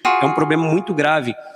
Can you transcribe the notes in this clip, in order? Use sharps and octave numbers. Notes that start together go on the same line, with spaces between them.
F4 F#4 G#4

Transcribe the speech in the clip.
é um problema muito grave